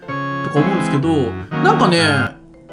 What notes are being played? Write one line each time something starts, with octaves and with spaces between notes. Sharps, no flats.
C#3 C#5
E3 G#3 C4
F#2
D#3 F#3 A#3 C#4
G#2 F5